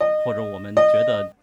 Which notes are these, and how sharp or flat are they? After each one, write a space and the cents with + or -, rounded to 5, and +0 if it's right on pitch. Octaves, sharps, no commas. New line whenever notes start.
D#5 -25
D#5 -25